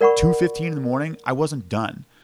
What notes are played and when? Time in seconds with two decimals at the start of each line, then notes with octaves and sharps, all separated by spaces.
0.01 A#4 D5 F#5 B5 C#6